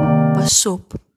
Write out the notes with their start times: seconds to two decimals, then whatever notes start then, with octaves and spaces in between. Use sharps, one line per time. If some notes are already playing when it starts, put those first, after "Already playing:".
Already playing: C3 D#3 A#3 D5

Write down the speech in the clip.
Pasop